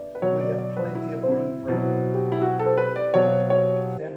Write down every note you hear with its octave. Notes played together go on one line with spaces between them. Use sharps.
B4
B2 F#3 C#5
D5
D5
B4
E4
E4
B2 F#3
E4
F#4
A4
B4
D5
B2 F#3 C#5
C#5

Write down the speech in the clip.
We have plenty of room for everyone. Stand